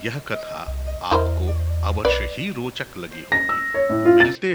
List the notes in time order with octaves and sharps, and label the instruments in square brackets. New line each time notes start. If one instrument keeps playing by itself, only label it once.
[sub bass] C2
[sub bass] E2 [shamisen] E4 A#4 C5
[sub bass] B1 [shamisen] B4 D5
[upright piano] A#6
E6
C#5
A2
F4
A6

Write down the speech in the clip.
यह कथा आपको अवश्य ही रोचक लगी होगी। मिलते